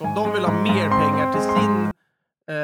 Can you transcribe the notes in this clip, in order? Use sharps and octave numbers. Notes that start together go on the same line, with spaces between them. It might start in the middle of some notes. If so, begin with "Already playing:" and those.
G#2 G#5
G#3
G#2
G#2
C4 C6
C4
C6
G#3
C6
G#2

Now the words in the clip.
Om de vill ha mer pengar till sin, eh,